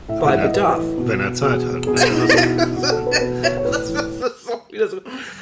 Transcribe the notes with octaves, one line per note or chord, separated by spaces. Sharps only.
A2 E5
F#5
E3 E5
D#5
A2 B4
E3
B2
B2 G#4
B2 G#4
F#4
E4
D#4
E4
B2
B2 F#4
A4
B4
B2 B4
C#5
C#5
A2 B4
E3